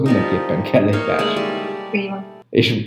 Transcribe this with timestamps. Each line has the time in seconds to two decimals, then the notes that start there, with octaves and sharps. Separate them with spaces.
0.06 F3 G3 D#4
0.93 A#3 D#4 C#5 F5
1.19 G#3 A3 D5
1.36 G3